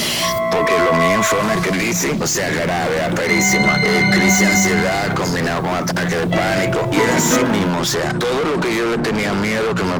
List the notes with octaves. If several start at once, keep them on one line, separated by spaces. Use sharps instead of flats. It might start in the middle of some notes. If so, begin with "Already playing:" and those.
E5 C6 C#6
G3 F#5 C7
E4 C#5 E5
G#2 C3 E3 A4 B5
B1 B2 D#3 F3 A#3
C4 B4 C#5 D#5 E5
F3 C#4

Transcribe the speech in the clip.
porque lo mío fue una crisis, o sea, grave, aperísima. Eh, crisis de ansiedad combinado con ataque de pánico. Y era así mismo, o sea, todo lo que yo le tenía miedo que me